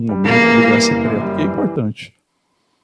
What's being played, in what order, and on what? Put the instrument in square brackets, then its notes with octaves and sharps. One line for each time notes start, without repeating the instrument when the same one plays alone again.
[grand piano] G3
[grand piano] C#3 [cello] A#3
[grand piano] E3
G3
E3
F#1
F#2
G3
E3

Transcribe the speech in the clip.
momento, num lugar secreto, que é importante.